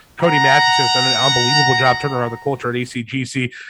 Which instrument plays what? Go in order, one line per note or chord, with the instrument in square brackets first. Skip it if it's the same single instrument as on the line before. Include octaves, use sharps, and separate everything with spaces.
[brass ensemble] F#5 A#5